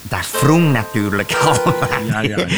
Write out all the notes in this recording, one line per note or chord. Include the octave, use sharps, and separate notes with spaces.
A4 C5 D#5
F3 A#4 B4 G5